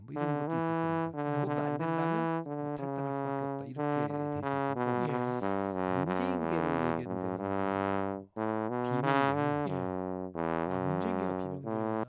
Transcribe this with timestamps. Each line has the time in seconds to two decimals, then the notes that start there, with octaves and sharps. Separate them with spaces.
0.16 D3
0.48 E3
1.14 D3
1.47 D3
1.80 E3
2.46 D3
2.79 C#3
3.77 D3
4.10 D3
4.43 C#3
4.76 B2
5.08 B2
5.42 G2
5.74 F#2
6.06 F#2
6.39 E2
7.05 F#2
7.39 G2
8.37 A2
8.70 B2
9.03 C#3
9.35 D3
9.68 F#2
10.34 E2
10.67 F#2
11.65 A2